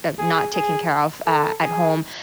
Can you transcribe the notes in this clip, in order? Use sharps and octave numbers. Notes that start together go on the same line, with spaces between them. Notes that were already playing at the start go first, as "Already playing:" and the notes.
G#4
G#4
A4
G#4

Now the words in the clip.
not taken care of uh, at home,